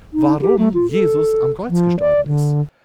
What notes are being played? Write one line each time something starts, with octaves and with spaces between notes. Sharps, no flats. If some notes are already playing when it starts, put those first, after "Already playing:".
D#4
G4
A3
F4
A4
F3
D5
D3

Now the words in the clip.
warum Jesus am Kreuz gestorben ist.